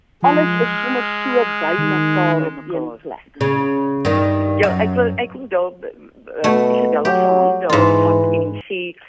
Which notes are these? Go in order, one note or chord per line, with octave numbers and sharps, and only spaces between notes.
F3 G#3
F6
D#3
C#3
G2 D#3
F#2
B2 A3
F#3 G4
G#2 E3 F4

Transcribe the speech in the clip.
alles is sommer so bymekaar op Bymekaar. een plek. Hmm. Ja, ek wil ek wil daar um, Isabella se hand daar vat en sê